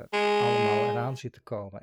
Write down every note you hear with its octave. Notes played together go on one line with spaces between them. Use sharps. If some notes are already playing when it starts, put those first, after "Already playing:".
G#3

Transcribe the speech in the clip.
allemaal eraan zit te komen.